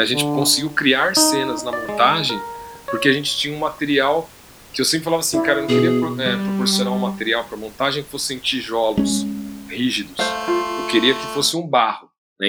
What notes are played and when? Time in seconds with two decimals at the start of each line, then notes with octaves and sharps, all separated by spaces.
0.14 D3
1.17 D#4
1.73 D5
1.89 G#3
2.30 A#4
2.88 C#5
5.34 E4 D5
5.69 B2 G#4
6.26 G3
8.97 G#3 C#4
10.19 A3 C5 F5
10.48 F4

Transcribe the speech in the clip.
A gente conseguiu criar cenas na montagem porque a gente tinha um material que eu sempre falava assim, cara, eu não queria é, proporcionar um material para montagem que fossem tijolos rígidos. Eu queria que fosse um barro, né?